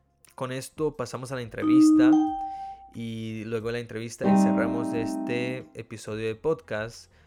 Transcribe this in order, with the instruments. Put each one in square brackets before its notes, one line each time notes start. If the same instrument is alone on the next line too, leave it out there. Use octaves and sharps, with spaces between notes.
[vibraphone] D#4
G5
[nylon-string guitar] G3 A3 C4 D#4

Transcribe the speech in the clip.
con esto pasamos a la entrevista y luego la entrevista encerramos este episodio de podcast.